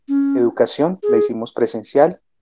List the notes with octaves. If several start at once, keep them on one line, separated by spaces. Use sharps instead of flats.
C#4
G#4